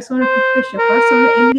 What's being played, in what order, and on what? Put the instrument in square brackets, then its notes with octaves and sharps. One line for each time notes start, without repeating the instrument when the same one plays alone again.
[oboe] C5
A#4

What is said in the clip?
sonra 45 yapar, sonra 50